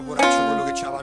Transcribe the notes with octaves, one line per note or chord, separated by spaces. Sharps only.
C#4 F4